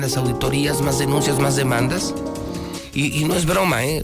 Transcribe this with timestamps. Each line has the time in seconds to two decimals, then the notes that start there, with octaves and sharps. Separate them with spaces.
0.02 C#3 F4
0.12 G4
0.21 C#4 F4
0.25 G#3
0.40 A#4
0.47 C#3 F4 G#4
0.69 F3 G4 A#4
0.82 G4
0.92 C#3 F4 G#4
1.13 G#3 D#4 G4
1.36 C#3 C#4 F4
1.51 D#4
1.58 F3
1.66 C#4
1.81 G2 D#4
2.03 A#3 C#4
2.24 G2 D#4
2.47 F3